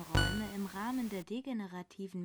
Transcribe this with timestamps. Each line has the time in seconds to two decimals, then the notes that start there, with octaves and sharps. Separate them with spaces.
0.15 G1 F#6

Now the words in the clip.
Räume im Rahmen der degenerativen